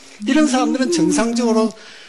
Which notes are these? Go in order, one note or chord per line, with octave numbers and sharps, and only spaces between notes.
G#3
A#3
A#3
B3
D4
D#4
B3
F4
D#4
D4
A#3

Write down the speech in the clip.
이런 사람들은 정상적으로